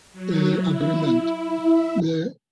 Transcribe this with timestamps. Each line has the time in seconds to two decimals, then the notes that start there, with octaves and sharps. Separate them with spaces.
0.12 F#3
0.59 E4
1.09 E4
1.68 E5